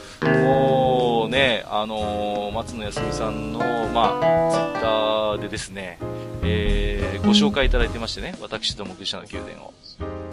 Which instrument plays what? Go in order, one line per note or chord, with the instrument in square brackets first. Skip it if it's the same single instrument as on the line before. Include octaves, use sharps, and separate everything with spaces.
[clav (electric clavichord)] D#2 C3
[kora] D3
F4
B3
E3
D4
G4
[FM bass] F2
D#1
F#2
G#3
D1
F#1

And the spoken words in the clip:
もうね、あのー松野康美さんの、まあ、ツイッターでですね、えー、ご紹介いただいてましてね、私ども愚者の宮殿を。